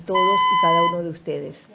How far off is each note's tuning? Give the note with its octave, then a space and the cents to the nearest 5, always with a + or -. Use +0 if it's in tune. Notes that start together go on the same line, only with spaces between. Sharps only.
B5 +40